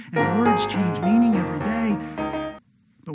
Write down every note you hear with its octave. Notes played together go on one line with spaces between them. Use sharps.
G#2 F3 A#3 A#4
G#1 G#4
G#2 G#3
F1 F4
F2 D#3 A#3
D#2
D#3 A#3
C#2 D#4
D#4